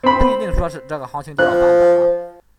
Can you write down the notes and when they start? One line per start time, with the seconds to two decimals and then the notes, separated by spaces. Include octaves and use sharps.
0.04 C4 B5
1.39 F3 F#6